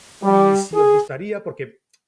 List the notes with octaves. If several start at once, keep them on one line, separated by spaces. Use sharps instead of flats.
G3
G#4